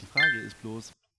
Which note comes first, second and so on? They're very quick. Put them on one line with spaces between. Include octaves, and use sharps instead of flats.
C7 A6 G6